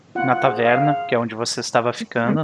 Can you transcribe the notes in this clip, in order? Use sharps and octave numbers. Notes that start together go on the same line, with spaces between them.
F4 F#5
G#4 C5
F5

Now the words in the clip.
na taverna, que é onde você estava ficando, uhum.